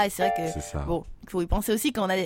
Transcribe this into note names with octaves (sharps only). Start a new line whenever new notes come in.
A4 D5 F5 G5